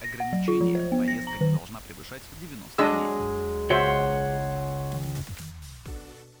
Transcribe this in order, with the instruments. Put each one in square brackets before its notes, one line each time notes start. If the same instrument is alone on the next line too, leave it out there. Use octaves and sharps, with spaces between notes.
[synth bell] A#6
F#5
F#3
F4
F3
C5
B3
A#6
A#5
D#3
[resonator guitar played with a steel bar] F#3 G#3 G#4 [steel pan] D4 D#5 E6
[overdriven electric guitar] C#2 [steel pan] F#4 C5 E5 [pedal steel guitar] C#5 F#5 C6